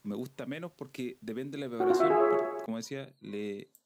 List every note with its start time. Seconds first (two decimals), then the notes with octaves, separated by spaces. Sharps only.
1.80 F#4
1.90 F4
2.00 E5
2.10 G#4
2.20 C#5